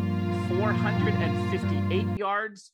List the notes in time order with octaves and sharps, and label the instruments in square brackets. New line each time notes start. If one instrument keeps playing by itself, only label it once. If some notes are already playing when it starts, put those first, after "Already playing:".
Already playing: [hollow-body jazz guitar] G2 [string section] A#2 F3 A#3 F4
[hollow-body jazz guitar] G2
G2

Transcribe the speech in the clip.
458 yards.